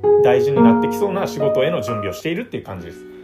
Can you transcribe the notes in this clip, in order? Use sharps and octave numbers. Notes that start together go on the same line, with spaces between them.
G#4
A#3
D#5
D#6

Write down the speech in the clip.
大事になってきそうな仕事への準備をしているっていう感じです。